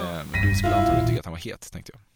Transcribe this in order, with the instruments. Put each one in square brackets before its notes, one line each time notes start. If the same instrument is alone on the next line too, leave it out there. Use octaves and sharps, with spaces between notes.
[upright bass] F1 G2 [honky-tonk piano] A#6 B6 D#7
[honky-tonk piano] E4 F4
[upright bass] A#2 D#3